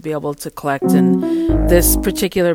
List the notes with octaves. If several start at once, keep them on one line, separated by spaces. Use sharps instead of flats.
F#3 C4 F#4
E4
G#1 D#4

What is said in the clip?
be able to collect, and this particular